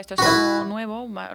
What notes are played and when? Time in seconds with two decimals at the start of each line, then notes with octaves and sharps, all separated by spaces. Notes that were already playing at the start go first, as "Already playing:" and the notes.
0.18 F#4
0.22 B4
0.26 E4